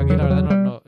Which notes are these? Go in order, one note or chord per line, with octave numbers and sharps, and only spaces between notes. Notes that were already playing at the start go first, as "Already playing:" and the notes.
Already playing: E2 C#3
F#3
F3
F#3
G3